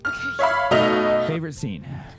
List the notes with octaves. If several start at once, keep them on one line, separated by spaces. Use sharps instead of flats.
F6
C#5 E5 F5 B5
B2 A3 D#4 D#5 F5 F7